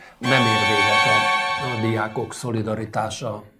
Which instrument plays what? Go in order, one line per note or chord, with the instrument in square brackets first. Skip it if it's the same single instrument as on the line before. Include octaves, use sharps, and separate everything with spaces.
[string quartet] C#5 F#5 G5 A5 C#6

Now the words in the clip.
nem ér véget a, a diákok szolidaritása